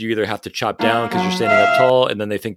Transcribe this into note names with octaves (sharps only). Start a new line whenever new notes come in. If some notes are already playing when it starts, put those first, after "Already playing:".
A#3
F#3
E5 F5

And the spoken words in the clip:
You either have to chop down because you're standing up tall, and then they think